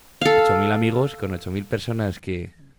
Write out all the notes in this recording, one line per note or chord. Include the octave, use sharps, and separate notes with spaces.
A4 F5